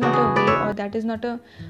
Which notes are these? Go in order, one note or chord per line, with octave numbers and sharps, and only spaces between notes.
C#3 E3 B3 D4 F#4
G#4
B4 D5
C#5 E5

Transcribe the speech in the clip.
not a way और that is not a